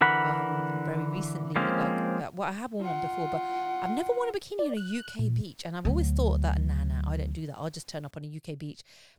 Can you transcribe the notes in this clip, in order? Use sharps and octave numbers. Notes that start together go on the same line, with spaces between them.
D3 E3 A#4 F#5 B5
F3 G#3 A#3 C4 C#4
F4 F#5
D5
F#6
A#2
D2 F#3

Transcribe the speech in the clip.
um, very recently. Like, uh, well, I have worn one before, but I've never worn a bikini on a UK beach. And I've always thought that, nah, nah, I don't do that. I'll just turn up on a UK beach